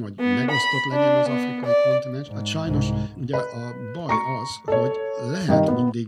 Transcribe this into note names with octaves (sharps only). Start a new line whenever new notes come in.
B3
B5
D4
B3
D5
G#2
C2 G#2
B4
A#5 C#6 C#7
A4 C#5
G2 D#3 D#5
B3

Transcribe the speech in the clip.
hogy megosztott legyen az afrikai kontinens. Hát sajnos ugye a baj az, hogy lehet mindig